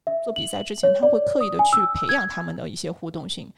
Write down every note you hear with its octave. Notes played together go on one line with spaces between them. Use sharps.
E5
F#7
C#5
D5
D#6
G#5
E6
G#6